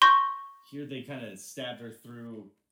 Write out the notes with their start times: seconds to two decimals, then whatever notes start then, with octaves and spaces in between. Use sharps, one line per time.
0.02 C6 C#6 G6 A#6